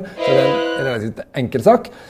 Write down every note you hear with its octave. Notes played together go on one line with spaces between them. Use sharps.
E4 B4 C5 D#5 F5
F#6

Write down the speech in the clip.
så er det en relativt enkel sak.